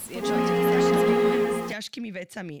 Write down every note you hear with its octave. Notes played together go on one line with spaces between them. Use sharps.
F3 A#3 C4 G#4